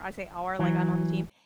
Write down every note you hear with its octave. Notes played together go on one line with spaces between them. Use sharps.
E3 F#3